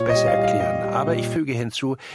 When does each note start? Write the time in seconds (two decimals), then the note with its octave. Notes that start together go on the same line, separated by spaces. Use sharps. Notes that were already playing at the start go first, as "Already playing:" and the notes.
Already playing: A#2 C#5
0.09 D#5
0.15 G3
0.27 F5
0.37 G3
0.43 F5
0.60 G3 D#5
0.83 G3
1.06 A#2